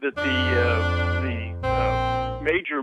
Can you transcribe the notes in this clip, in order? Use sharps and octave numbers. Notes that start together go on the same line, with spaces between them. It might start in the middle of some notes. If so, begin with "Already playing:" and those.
F2 D4
A#1 C4